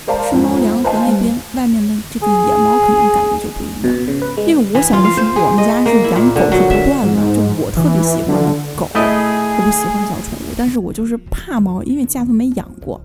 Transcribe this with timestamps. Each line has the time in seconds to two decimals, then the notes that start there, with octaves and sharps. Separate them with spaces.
0.07 A#4 C5 D5 F5 A5 A#5
0.33 F2 G#2
0.84 B4 C5 D#5 F5 G#5 A5
2.23 G#4
3.84 B2
4.08 C#3
4.22 B4
4.37 G#3
4.75 E3
4.93 F4
5.05 F5
5.17 C5
5.36 G#4
5.58 D#5
5.86 A#3
6.04 E4
6.16 A#2
6.36 D3
6.52 F#3
6.70 E5
7.03 G#2
7.77 E3
8.28 D3
8.95 A3 E4 G#4 D#5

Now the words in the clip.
吃猫粮和那嗯边外面的这个野猫肯定感觉就不一样。因为我小的时嗯候，我们家是养狗是不断的，就我特别喜欢嗯狗，特别喜欢小宠物，但是我就是怕猫，因为家头没养过。